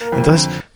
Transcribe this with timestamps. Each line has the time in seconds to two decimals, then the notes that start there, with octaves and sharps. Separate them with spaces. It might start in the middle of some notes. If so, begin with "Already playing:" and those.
Already playing: A#3
0.12 F2
0.32 D3